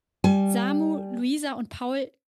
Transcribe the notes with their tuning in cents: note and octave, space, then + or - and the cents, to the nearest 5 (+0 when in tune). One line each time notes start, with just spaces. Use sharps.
G3 +0 G#5 +30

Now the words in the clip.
Samu, Luisa und Paul